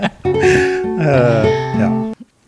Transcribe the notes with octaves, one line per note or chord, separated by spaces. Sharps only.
C#3 F#4
A4
F#4
C#4
A3
C#3
C3 A4
A3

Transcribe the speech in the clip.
uh, ja.